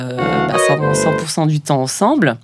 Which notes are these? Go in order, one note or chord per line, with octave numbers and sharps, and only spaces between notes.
D2 E3 A3 F#4 F5 F#5
F#4 A#4 B4 C#5 D#5
G1 A3 B4 C5